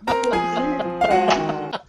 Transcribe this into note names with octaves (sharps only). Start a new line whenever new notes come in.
C4 A#4 A#5
F3 G#4 G#5
C4
F3
F5
G#3 F#4 F#5
D#3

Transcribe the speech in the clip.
Pugilista.